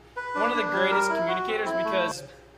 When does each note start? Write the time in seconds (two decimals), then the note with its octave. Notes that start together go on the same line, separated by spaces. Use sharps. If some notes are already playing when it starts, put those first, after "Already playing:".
0.16 B4
0.35 D4
0.54 D4
0.72 G3
0.91 A#4
1.09 E4
1.28 F#4
1.47 C4
1.66 E4
1.84 A3